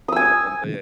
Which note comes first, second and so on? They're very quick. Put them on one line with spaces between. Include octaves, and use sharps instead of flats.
D#6 E6 G#5